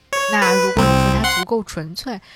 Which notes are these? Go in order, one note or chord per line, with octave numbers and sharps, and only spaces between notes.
C#5
B4
C2 C4
F#5 C6